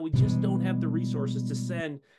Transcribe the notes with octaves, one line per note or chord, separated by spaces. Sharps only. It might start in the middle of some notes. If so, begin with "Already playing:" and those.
B2 E3 G3 G#3